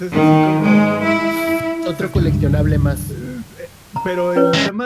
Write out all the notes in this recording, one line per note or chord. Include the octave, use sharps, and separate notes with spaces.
D#3
G#3
E4
C#2 G2 D#3 F#3
A#5
C#4 B4 C#5
E3 G#3